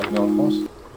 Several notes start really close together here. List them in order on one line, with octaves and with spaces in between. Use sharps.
F4 G#3 D#4